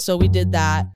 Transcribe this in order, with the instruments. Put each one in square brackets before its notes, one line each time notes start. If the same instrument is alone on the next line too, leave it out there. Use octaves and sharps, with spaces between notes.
[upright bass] F#2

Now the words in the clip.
so we did that,